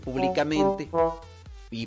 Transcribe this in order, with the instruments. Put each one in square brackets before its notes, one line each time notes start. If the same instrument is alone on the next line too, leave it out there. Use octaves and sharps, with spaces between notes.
[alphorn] F#3
G3
E3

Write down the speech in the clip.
públicamente. Y